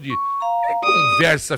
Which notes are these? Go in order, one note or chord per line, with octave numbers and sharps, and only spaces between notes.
C#6
F5 A#5
D5 D#6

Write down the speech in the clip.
de. É conversa